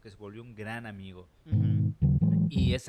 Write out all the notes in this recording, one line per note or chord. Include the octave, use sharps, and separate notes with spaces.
G#2 B2 D#3
D#2 C#3 F#3
A2 E3 F#3 G#3
B1 F2 C3 G3